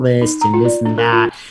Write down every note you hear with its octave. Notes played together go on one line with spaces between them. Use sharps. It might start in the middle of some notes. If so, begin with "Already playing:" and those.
D#4
A#5
F4
D5
D4
A#4
F4